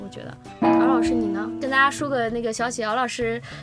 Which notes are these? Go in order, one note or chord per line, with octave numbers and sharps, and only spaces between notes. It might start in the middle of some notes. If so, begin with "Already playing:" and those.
A#3 E4 D#5 G#5